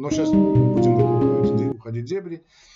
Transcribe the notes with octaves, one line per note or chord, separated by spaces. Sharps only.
D#4
G3
B2
F4
G#4
C#4
G#3